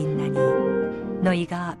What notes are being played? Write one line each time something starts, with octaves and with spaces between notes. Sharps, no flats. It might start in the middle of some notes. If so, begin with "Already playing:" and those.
Already playing: D#3 G4 C5
G3 C4
D#3 G4 C5
A#4
G3 C4 A#4
A#4
A#2
G3 A#3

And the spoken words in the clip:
있나니 너희가